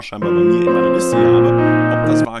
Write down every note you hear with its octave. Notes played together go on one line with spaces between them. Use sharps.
F3
C4
A#2
D#4
D#3